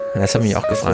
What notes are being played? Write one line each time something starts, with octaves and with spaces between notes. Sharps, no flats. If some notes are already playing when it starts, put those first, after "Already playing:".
Already playing: C#5
D#5
C#5